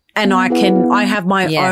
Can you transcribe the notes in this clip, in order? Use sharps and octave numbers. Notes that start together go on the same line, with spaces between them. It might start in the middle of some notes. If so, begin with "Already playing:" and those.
B3
E4 G#4 B4 F#5
B3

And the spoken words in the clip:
and I can, I have my yeah.